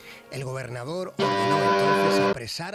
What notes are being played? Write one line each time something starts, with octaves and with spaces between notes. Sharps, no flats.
G3 B4